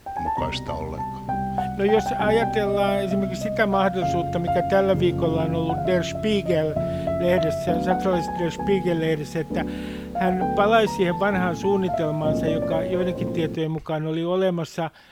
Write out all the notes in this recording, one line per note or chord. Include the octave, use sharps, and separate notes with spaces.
G5
G#5
A5
C2 B2 G3 A#5
A5
A5
C2 B2 G3 G5
F#5
G5
F#5
G5
C2 B2 G3 G#5
G5
D#5
E5
C2 B2 G3 E5
D#5
F5
F#1 F2 C#3 F3 F5
F5
F#1 F2 C#3 F3
F#5
F5
F#1 F2 C#3 F3 E5
E5
D#5
F#1 F2 C#3 F3 E5
E5
E5
D2 D3 F#3 B3 F5
F#5
G#5
G#5
A5
D2 D3 F#3 B3 G#5
D2 D3 F#3 B3
F5
F#5
D2 D3 F#3 B3 G5
A#5
A5
B1 A2 F3 A#3 C#4 G#5
A5
F5
E5
B1 A2 F3 A#3 C#4 D#5
D5
D5
C#5
C5
B1 A2 F3 A#3 C#4 C5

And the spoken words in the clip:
mukaista ollenkaan. No jos ajatellaan esimerkiksi sitä mahdollisuutta, mikä tällä viikolla on ollut Der Spiegel-lehdessä, saksalaisessa Der Spiegel-lehdessä, että hän palaisi siihen vanhaan suunnitelmaansa, joka joidenkin tietojen mukaan oli olemassa